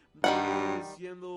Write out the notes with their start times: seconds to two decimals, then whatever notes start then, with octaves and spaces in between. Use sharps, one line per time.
0.24 G2 D#3 G3 F#5